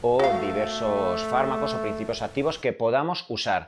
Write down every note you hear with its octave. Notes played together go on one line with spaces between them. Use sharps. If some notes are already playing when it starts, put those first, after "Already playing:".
A3 F#4 F5